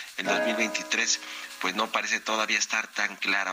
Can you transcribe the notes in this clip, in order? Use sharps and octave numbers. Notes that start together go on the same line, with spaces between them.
B3 D#4 G#4 C#5 D#5 F5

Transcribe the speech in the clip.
el 2023 pues no parece todavía estar tan clara.